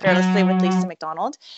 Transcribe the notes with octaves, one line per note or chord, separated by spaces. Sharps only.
F#3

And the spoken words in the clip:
Fearlessly with Lisa McDonald.